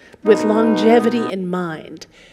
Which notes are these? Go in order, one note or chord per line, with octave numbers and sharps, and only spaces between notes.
B2 B3 D#4
B2 B3 D#4